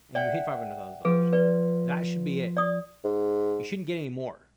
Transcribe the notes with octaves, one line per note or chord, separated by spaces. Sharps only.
D5 E5 F#5 G5
F3 G#4 B4
B4 D5
D5 D#6
G#2